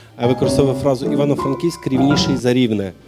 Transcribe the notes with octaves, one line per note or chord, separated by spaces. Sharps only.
B2 G#5
D2 C3 C#5
E3 F3 A3 D4
F4 F#4 B5 C6
A#1 E4 F5
D#1 E3 F#3 B5 F6